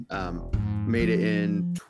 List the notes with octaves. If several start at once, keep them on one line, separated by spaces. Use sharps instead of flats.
E1
F2 G#2
F3